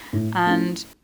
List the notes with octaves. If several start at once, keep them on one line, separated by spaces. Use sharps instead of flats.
A2
A3 C#4 E4